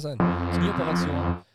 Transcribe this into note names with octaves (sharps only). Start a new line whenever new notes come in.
F2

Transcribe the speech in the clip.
sein. Knieoperation,